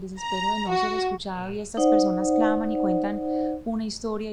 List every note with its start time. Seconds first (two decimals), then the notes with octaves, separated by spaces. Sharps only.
0.21 A#5
0.69 F#4
1.77 D#4 C5 D5 F#5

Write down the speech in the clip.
desespero de no ser escuchado y estas personas claman y cuentan una historia